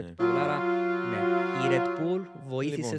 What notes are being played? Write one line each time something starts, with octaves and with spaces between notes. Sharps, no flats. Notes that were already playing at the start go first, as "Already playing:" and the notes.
F#3 F4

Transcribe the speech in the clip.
Red Bull. Άρα ναι, η Red Bull βοήθησε Λοιπόν.